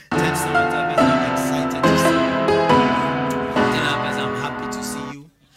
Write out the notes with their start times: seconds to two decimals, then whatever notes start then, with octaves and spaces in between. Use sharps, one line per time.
0.12 E2 D3 F3
0.55 F5 F6
0.98 D2 C3 F3 B3 D4 E5 E6
1.83 F2 E3 G#3 C4 C5 C6
2.05 E4 E5
2.48 G#4 G#5
2.69 D2 C3 G#3 B3 B4 B5
3.56 B1 B2 G#3 B3 D4